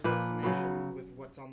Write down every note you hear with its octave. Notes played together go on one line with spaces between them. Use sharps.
A#2 F3 A#3 B4
C#3 F#3 B3